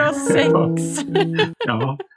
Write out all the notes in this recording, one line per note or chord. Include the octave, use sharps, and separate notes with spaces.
C#4 C#5
A#4
E3 A#4
C#4
E3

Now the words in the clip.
att ha sex. ja.